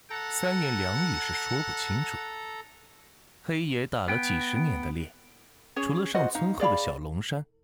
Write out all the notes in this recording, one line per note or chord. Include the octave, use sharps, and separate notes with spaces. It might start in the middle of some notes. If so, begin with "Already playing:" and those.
A4 F#5 A#5
B3 G5
C#4 G#4 C#5
F4 F#4 C5 D#5
D#4 F5
G#4 D5 F5 B5